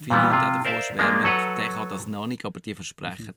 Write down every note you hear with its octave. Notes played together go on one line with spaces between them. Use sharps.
A#2 E3 G3 B3
C3 F4
A#4 C5 D5 E5 F5
F3 G#3 A#3 D4
F#3 A4 B4 F#5 A#5